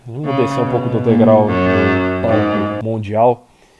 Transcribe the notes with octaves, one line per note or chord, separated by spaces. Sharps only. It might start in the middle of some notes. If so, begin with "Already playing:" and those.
C#3
B2
A#2
F#2
G#2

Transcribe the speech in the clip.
Vamos descer um pouco do degrau do palco mundial